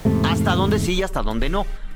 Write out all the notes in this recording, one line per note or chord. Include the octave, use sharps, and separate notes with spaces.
E2 G#2 C3 A3